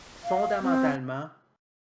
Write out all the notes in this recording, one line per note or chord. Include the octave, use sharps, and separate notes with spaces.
F5
C4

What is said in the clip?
fondamentalement,